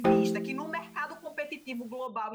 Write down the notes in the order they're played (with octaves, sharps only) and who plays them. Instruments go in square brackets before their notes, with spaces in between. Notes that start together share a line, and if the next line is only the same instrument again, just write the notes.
[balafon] F3 A3 E4 G4 C5 G5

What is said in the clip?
vista que no mercado competitivo global